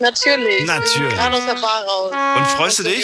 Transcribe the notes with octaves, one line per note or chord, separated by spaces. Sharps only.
B4
A#4
B3
C#4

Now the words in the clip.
Natürlich. Natürlich. gerade aus der Bar raus. Und freust du dich?